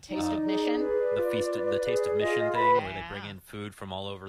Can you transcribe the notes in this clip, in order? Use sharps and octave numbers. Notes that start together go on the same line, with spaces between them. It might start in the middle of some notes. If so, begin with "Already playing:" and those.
D#4 D5
G#4
B4 D5
F4
B4
G#4
F4 D#5
B4 B5